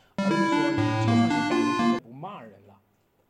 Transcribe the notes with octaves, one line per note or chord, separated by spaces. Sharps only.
G3
E4
D4
A2
A#3
D4
F4
A#3